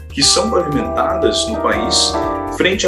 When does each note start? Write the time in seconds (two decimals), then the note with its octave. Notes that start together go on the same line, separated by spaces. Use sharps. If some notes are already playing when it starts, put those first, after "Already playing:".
0.22 G4
0.79 E3
1.52 D4 D#4 A#4
1.75 F#3 F4
2.13 D4 E4 G4 A4